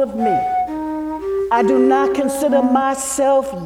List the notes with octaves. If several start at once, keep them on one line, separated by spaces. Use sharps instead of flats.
F#5
D#4
G4
G4
C#4
B3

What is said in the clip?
of me. I do not consider myself